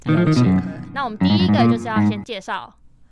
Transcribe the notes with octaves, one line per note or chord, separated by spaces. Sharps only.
D#3
F3
D#3
B2
F#2
F#2
G#2
F#2
G#2
A#2
G#2